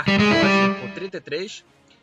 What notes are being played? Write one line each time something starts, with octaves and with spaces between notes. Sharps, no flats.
G3
G#3
E4
G3